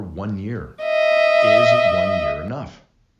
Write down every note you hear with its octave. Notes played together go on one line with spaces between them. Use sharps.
D#5 E5